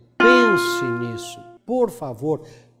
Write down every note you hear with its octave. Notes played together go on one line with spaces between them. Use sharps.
F4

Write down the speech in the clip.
pense nisso, por favor,